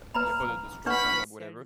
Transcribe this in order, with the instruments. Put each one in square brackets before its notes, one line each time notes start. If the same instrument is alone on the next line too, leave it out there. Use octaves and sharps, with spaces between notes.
[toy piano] B4 A#5 B5
[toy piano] D4 B4 C#6 [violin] F#5 B5